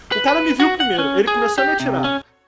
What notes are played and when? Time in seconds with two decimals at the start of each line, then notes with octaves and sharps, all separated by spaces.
0.12 B4
0.28 B4
0.60 F#4
0.80 F#5
0.98 C#4
1.27 G#4
1.58 G4
1.80 C3
2.04 C#4